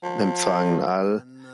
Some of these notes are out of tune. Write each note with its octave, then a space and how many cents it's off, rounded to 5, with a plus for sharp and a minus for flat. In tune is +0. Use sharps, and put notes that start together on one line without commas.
F3 +30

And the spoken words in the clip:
empfangen, all